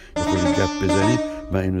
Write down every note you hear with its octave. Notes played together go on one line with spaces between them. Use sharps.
D4
D#4
D4
C#4
D4
D4
D#4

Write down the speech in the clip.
یه خورده گپ بزنیم من اینو